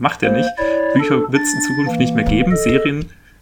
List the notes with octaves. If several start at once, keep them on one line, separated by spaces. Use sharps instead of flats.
A#3 C5
E4 C#5 D5
D4 A4
D4 A6
E3 A#3
A4 D#5